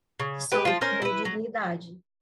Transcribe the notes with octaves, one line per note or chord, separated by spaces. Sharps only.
C#3
G4 B4
F3 F4
C#4 A#4 C5
E4 B4
F#3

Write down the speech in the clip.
que são uma indignidade,